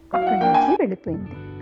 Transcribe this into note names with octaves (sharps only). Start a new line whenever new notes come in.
F#3 F5
F#5
A#3 D4 G5
G#5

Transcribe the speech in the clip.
అక్కడి నుంచి వెళ్ళిపోయింది.